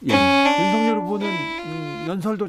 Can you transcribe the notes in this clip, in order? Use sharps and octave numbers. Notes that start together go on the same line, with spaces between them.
C#4
D4
E4
F4